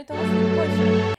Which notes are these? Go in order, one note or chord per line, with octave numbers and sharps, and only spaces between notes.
G2 F#3 A3 A4
C#5